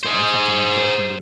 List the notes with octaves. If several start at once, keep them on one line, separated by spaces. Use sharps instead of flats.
G#4 C5